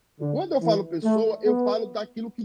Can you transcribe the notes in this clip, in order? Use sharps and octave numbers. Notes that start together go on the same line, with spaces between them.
D3
E3
A3
B3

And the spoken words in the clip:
E quando eu falo pessoa, eu falo daquilo que